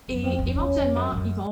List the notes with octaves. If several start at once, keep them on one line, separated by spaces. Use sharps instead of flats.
F#2
F2 C4
F2
E2 C#4
F2
F#2
G2
F#2